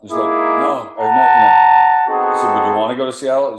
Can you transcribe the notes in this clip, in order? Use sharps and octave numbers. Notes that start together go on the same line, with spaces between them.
G#3 A#3 D#4 E4 G#4 D6
F#5 A5 A#5
B3 C4 D#4 F#4 G#4 A4